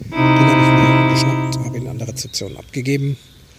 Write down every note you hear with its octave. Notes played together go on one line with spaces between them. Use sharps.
C3 D#4 E4